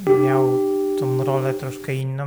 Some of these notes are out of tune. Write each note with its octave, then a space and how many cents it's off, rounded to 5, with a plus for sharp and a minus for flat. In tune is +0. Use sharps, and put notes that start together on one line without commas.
D4 +45 G4 -5